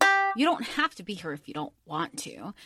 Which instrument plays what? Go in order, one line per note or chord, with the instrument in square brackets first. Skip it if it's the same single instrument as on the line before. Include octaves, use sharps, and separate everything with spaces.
[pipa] G4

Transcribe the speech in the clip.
You don't have to be here if you don't want to.